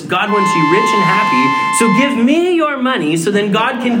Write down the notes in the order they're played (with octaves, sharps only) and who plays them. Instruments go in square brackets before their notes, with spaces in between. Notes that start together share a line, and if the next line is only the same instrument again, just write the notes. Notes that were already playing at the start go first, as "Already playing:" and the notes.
[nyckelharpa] A5 C6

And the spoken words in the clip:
God wants you rich and happy, so give me your money so then God can